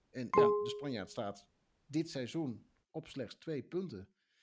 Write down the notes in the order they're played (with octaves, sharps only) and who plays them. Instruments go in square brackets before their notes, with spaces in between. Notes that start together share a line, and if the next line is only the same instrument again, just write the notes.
[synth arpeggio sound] G#4 C6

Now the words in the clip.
En, ja. en de Spanjaard staat dit seizoen op slechts twee punten.